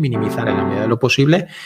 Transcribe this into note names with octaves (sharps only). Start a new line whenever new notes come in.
C3 F#3 A3
C3 F#3 A3